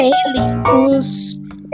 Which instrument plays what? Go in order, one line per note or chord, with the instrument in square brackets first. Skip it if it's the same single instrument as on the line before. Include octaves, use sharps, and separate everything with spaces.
[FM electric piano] F#5
[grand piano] A#1
[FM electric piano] B4 C#6 [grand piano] E5 A#5 D6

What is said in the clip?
ele, os